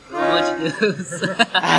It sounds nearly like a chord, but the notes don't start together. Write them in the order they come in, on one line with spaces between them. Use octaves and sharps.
F4 D#4 C#4